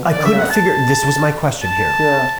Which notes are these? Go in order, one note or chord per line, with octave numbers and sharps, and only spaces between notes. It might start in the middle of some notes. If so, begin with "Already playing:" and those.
D5
E5
F#5
A5
A5